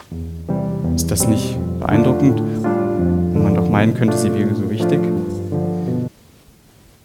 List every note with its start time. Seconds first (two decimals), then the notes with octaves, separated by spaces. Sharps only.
0.12 E2
0.49 C3 E3 G3
0.85 E2
1.20 B2 G3 C4
1.56 F2
1.92 D3 A3 D4 F4
2.28 A2
2.64 G3 D4 F4
2.99 F2
3.36 D3 F3
3.72 B2
4.08 A3 D4 F4
4.44 A2
4.79 F3 A3 D4 F4
5.16 G2
5.52 D3 F3
5.88 B2